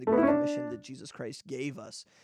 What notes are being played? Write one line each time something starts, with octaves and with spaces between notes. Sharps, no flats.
A3
B3
E4
C#4
D4